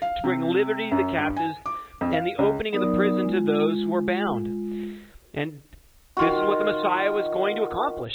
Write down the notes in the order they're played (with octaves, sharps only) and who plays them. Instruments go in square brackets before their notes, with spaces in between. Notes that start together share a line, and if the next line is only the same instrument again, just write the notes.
[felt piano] F5
C3
F#2
G2
G#5
D6
F2
F5
C#2
[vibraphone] F#3 B3 D#4 A#4 D5 D#6
G#3 F4
[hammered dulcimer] D#3 F4 F#4